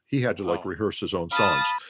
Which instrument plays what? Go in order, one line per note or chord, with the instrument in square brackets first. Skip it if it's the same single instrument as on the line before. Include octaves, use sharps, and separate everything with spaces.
[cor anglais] F5 [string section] A5 [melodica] B5 [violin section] D#6 A6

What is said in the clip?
He had to like Wow. rehearse his own songs.